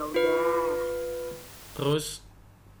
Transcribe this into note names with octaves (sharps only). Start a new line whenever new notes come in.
F4 B4